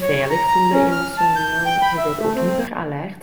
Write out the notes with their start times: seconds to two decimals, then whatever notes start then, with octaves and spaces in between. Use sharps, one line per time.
0.01 C#5
0.30 A#5
0.47 A#5
0.72 C#4
0.91 F6
1.17 A5
1.36 G6
1.66 G5
1.82 B5
1.97 E5
2.20 A3
2.35 C4